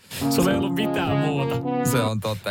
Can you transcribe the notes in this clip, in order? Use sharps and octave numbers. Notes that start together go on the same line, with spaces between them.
C#3 A#3
F3
F3 G#3
C#3 G#3
C#3 A#3
C#3 B3
A#3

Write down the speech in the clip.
Sulla ei ollut mitään muuta. Se on totta.